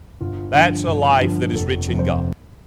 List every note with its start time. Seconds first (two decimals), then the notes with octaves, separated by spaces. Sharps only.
0.21 G1 F4
0.54 G2 D3 F3
0.87 G1
1.21 G2 D3 F3
1.54 F1 A4
1.88 F2 C3
1.99 C5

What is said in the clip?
That's a life that is rich in God.